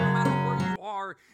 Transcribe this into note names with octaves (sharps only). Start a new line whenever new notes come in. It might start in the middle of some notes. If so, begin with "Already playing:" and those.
Already playing: F#2 C#3 F#3
C#4
F#3